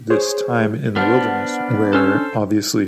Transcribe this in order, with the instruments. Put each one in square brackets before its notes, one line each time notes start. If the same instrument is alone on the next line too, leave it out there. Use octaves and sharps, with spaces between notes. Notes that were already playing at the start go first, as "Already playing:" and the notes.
[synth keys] G#4 C5 C#5
[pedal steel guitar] B3 D4 [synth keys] C5 F#5 F6
[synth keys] C#4 D4 F6 [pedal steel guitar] A4 C5 E6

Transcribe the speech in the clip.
this time in the wilderness where obviously